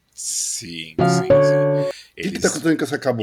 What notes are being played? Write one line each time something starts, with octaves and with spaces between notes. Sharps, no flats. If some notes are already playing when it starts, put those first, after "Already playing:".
C#3 F3 F#4 F5
D3 C#5